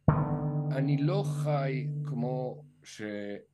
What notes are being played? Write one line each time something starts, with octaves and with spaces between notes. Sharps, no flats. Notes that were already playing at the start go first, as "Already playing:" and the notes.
D3 D#3 A#3 B3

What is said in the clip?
אני לא חי כמו